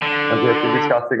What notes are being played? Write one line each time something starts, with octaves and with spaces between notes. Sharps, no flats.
D3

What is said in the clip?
And we have been discussing